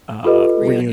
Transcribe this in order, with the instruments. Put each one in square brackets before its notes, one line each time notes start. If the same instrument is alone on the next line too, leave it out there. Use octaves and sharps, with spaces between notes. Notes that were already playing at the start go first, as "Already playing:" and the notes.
[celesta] F4 G4 A4 B4 D#5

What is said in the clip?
uh Reunion.